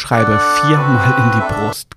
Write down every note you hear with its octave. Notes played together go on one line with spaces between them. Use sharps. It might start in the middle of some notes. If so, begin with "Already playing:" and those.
D4 A4 D5 F#5
C4 F#4 B4
D4 A4 E5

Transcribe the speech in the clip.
schreibe viermal in die Brust